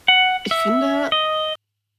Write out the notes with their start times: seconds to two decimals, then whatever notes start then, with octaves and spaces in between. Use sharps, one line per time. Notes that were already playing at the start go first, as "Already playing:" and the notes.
0.08 F#5
0.51 E5
1.12 D#5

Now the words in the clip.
Ich finde,